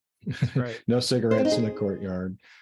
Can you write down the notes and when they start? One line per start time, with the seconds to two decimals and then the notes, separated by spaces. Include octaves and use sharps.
1.31 C5
1.38 C4
1.45 D#4
1.52 G#4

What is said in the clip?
right. no cigarettes in the courtyard.